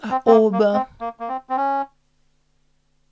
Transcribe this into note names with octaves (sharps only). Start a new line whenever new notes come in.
C4
C4
A#3
A#3
C4
A#3
A#3
C4
C4
C#4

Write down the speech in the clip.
à aube.